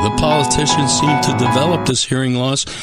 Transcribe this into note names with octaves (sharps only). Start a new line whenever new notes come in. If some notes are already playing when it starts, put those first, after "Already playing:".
Already playing: G#3 G#5 B5
B2
B3 F#5 A5
B2
G#1 G#5 B5
G#1
B5
F#3 F#5 A5
G#2
B1 G#5 B5
F#3